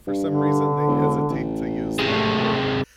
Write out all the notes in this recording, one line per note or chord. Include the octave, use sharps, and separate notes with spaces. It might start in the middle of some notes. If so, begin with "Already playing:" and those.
G2
D3
E1
A1
C3 G#3 A3